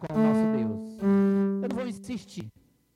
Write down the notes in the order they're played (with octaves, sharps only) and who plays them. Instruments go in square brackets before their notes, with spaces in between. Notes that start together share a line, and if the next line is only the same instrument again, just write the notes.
[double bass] A3
G3